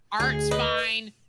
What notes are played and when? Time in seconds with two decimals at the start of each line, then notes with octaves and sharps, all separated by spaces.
0.20 D2 G#4
0.51 D#4 B4 D#5